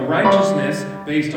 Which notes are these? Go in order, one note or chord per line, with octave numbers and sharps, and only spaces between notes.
G3 D5 B5 C#6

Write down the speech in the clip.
righteousness based